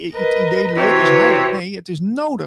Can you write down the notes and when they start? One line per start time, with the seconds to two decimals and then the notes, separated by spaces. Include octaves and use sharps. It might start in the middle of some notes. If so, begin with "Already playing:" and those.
0.15 A#4 B4 D#5
0.77 C3 E3 F#4 C#5